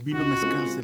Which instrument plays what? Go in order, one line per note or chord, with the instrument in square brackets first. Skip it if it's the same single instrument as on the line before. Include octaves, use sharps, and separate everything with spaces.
[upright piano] C#2 [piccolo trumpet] F#4
[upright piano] C#3 G#3 C4 F4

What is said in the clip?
vino mezcal se